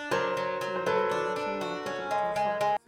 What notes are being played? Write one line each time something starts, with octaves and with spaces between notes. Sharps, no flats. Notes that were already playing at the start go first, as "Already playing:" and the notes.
Already playing: D4
F#3 A#4 C5
F#3
F#3
C5
F#3 A4 B4
D4
D4
F#4
C#4
G#3
G#3
G#3